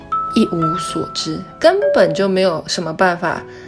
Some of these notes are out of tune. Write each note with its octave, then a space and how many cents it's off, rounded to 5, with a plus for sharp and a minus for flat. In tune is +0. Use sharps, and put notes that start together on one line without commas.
E6 -15
E6 +10
D5 -30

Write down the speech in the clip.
一无所知，根本就没有什么办法